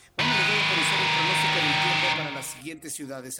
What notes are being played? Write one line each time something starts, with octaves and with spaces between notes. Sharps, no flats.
D#3 B4